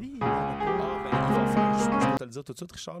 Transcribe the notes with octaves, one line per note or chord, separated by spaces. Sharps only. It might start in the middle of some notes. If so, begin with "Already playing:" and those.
C#2 C#3 G#4
G#4
G4
C#2 C#3 C4
G#3
A#3
G#3
A#3
C#4
C#3 C4